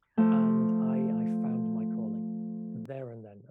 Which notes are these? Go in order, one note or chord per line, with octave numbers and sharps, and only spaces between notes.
F3 A3